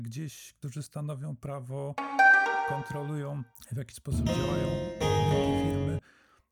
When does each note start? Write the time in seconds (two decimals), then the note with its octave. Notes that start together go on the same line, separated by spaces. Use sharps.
1.98 C#4
2.19 G5
2.33 G4
2.46 A#4
4.11 D#2 A#2 A3
4.27 G#1 E3 F3 D#4
5.01 G1 E2 D#3 D#4 G#4
5.31 F#1 G#2 C#3